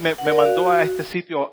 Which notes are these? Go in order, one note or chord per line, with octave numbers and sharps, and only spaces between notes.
F#5
A#4
D5
F5
F#4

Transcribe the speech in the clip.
me, mandó a este sitio